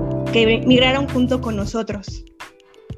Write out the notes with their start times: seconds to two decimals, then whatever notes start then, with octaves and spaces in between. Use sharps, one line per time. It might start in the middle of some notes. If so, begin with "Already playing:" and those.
Already playing: C2 C3 E3 D4 E4
0.67 E2 C#3 E3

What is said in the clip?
que migraron junto con nosotros.